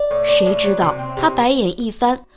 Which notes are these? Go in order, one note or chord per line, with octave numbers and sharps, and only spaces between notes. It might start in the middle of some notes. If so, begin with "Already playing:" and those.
Already playing: D5
A2
D4
A2
F#3
C3
C4
C3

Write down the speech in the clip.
谁知道他白眼一翻，